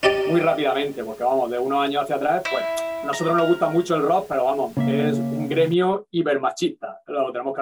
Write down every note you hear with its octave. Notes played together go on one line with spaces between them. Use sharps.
C#4 D#4 G4 D5 D#5
E4
A#5
A#4
C#3 A#3 E5